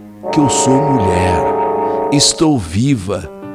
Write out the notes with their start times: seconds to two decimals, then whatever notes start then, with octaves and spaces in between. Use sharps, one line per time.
0.25 C#3 F#3 G3 A3 C#4 D#4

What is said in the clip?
que eu sou mulher, estou viva,